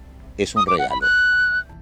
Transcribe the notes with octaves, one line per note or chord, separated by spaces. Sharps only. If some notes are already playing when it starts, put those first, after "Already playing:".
D#6
D6
F#5
B5
F#6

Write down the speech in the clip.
Es un regalo.